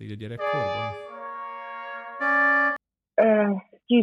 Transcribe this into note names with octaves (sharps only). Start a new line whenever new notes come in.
G#4 D5
A#3 C#5
C#4 D5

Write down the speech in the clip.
így a gyerekkorban? Ki